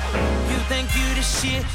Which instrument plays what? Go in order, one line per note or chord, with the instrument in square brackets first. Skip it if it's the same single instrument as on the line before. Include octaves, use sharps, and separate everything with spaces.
[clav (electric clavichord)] B1 G#2 B2 A3 C#4